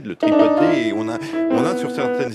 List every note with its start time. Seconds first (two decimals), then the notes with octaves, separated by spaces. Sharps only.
0.23 D#4
0.32 D4
0.39 D#4
0.57 F4
0.67 E4
1.33 E4
1.50 C4
1.55 B3
1.99 B3